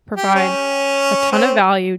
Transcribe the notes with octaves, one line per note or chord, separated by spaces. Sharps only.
G4
C#4
C4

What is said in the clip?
provide a ton of value